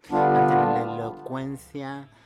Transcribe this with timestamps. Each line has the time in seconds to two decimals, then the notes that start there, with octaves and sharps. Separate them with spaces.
0.11 D3 G3 B3 D4 F4